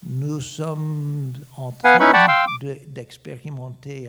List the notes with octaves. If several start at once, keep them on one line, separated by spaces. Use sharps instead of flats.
B3 B4 F5 F#5 G#5
C#4 D#4 E4 B4 B5 C#6
D5 F#5 G5 A5 B5 C#6
F5 G5 C6 E6
D6